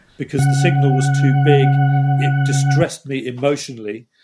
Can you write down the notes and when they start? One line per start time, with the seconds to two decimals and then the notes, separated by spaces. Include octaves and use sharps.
0.39 C#3 F#5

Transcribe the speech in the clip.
because the signal was too big. It distressed me emotionally